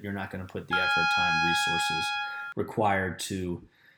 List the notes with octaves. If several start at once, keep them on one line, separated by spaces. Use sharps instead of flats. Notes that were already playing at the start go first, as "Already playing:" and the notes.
G#5 F6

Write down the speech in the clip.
You're not going to put the effort, time, resources required to,